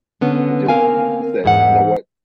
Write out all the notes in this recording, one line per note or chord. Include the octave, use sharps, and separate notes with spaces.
D3 B3 C#4
A#3 C4 A#4 F5 G#5
E2 G#2 F#5